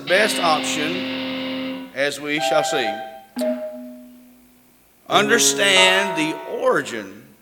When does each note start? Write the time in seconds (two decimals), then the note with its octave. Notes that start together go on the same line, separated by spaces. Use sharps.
0.08 F#3 C4
2.38 E5 G5
3.36 B3 D#5
5.11 C#3
5.76 F#4 E5 A5 A#5 D#6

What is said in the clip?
best option, as we shall see. Understand the origin